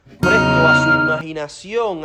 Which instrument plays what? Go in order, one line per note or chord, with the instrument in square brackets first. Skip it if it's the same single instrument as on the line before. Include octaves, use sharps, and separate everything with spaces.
[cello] E2 C#3 [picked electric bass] F#3 [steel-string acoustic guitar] D#4 [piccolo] F6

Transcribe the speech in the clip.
presto a su imaginación,